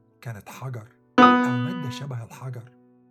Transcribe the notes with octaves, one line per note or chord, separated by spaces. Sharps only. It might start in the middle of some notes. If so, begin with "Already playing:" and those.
B3 D#6